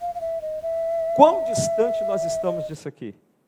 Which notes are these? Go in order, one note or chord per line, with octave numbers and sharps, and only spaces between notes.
F5
F5
E5
D#5
E5
D#5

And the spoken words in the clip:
Quão distante nós estamos disso aqui,